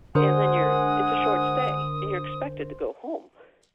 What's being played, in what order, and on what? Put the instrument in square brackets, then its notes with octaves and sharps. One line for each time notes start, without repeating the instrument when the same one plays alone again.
[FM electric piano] D3 D4 A#4 [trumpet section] G#3 F#5 G#5 [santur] C5 [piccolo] D#6